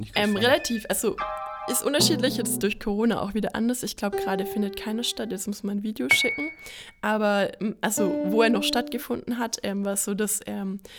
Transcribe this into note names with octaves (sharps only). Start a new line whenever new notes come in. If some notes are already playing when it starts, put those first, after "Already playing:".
A6 D#7
D#5 G5 G#5 C6 D6 E6
B2 F#3 G#3 A3 B3
G4
C#7
D4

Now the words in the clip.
Ähm, relativ, also ist unterschiedlich, jetzt durch Corona auch wieder anders. Ich glaube, gerade findet keine statt. Jetzt muss man ein Video schicken. Aber also, wo er noch stattgefunden hat, ähm, war so, dass ähm,